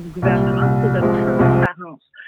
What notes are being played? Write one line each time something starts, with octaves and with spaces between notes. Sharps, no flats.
C2 A#2 G3
C2 A#2 G3
C2 C3 F3 G#3 C4
C2 C3 F3 G#3 C4